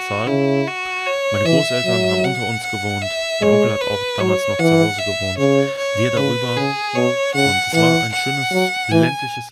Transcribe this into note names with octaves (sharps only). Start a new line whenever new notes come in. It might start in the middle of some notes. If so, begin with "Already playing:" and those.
Already playing: F#4
C#3 E4
F#4
C#5
E3 E5
F#3
F#5
F#5
E5
G#3 C#5
B4
F#3 C#5
E3 F#5
E5
C#3 C#5
C#5
C#3 B4
C#3 G#4
B2 C#5
C#3 F#5
E3 F#5
F#5
F#3
E3 G#5